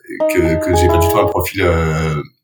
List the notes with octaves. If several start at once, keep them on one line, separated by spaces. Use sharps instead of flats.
D#4
A5
G#4
E4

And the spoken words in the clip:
que que j'ai pas du tout un profil euh,